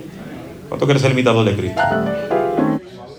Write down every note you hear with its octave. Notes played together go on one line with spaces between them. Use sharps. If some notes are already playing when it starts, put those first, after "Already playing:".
E5 F5 G5 A5 A#5 F#6
D#1 A3 A4 E5 F#6
D5
F4 G4 G#4 B4 E5 F5
D#3 A3 C4 C#4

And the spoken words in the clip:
¿Cuánto quiere ser imitador de Cristo?